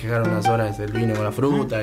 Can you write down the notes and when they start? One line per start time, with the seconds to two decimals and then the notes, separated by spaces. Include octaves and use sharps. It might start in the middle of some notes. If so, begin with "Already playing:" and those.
0.25 F3
0.45 G5
0.95 F#4